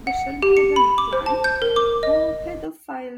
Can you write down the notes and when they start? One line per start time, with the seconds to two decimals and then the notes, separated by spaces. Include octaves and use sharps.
0.07 F#5
0.43 G4
0.57 C#7
0.76 B5
0.98 D6
1.13 C5
1.26 A5
1.44 G6
1.62 A#4
1.76 D6
2.03 D#5